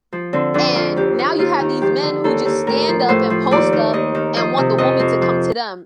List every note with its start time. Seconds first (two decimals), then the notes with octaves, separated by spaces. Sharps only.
0.13 F3
0.33 D3 C4
0.54 F2 D4
0.75 F2 F4
0.96 D#2 G4
1.19 D#3
1.39 D#2 F4
1.60 D#3
1.82 F3 G4
2.03 D3
2.24 D#2 A4
2.45 D#2
2.67 A2 A#4
2.88 F3
3.08 A2 C5
3.30 F3
3.51 D#2 D5
3.73 D#3
3.93 D#2 D#5
4.15 D#3
4.36 F3 D#5
4.58 C3
4.78 F2 D#5
5.00 F2
5.21 F3